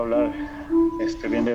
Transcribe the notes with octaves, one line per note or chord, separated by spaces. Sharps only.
D4
E4
D4